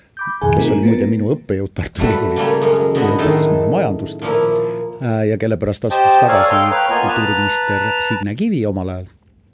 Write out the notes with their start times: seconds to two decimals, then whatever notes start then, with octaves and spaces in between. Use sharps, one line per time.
0.17 B5 D6 G6
0.41 F2 G#2 B2 D#3 G#4 G#5
0.58 A3 C4 D#4 F4 A#4
0.83 A#3 B3 A#4
1.99 G3 A3 F#4 A4 B4
2.36 C#3 G3 A3 A#3 C#5
2.62 F#2 G#3 C#4
2.95 D3 B3 F#4 D#5 B5
3.18 A2 D#3 A3 G#4 D#5 A5
4.22 A#2 F3 A#3 E4
5.91 G4 C5 D#5 G5 A5
6.28 A4 A#4 C#5 D5 F5 G#5
6.50 A4 D#5 F5 G5 C6 F6
6.71 B4 C#5 F5 G5 A#5
6.90 A#3 B3 F4 D#5 G#5 F6
7.09 B4 A5 A#5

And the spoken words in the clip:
kes oli muide minu õppejõud Tartu Ülikoolis ja õpetas mulle majandust ja kelle pärast astus tagasi kultuuriminister Signe Kivi omal ajal.